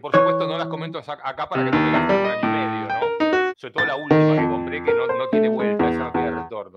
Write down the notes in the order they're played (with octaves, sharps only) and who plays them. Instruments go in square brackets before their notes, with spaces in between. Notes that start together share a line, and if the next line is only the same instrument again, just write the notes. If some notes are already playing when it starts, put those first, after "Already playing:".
[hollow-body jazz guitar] E3 C#5
[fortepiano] C3
D#2
E2
G3
D#5
A2
G5
A#4
D#4
F#4
[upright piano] A6
D#3
F2
A#4
C5
A3
G#3
E2
E2